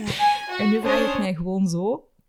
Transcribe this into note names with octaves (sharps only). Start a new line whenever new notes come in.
G#5
F#4
C#4 D4 C5 C#5 D#6